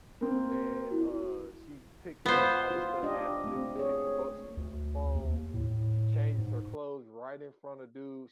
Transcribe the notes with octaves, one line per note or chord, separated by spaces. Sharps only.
A#3 C4
E4 F#4
B3 F4 C5
F4
D4 G4 D#5
A3 C4
G#4 C#5
D2
D#2
A2
G#2